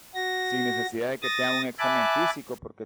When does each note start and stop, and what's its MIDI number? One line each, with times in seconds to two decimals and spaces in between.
0.15 0.86 66
0.15 0.86 94
1.23 1.62 87
1.23 1.62 93
1.23 1.62 94
1.79 2.30 76
1.79 2.30 80
1.79 2.30 81
1.79 2.30 83
1.79 2.30 86
1.79 2.30 90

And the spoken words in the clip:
sin necesidad de que tengan un examen físico, porque